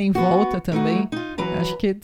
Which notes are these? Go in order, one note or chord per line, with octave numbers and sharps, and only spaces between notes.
B3 F#4
E3 A3 D#4 F#4
D#4 F4
E3 F#3 B4 A#5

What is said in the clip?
em volta também. Acho que,